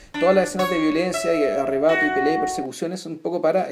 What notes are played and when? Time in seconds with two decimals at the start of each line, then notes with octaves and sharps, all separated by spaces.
0.14 D4
0.59 C#5
1.14 E5
1.89 F#4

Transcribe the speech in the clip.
todas las escenas de violencia y arrebato y pelea y persecuciones son un poco para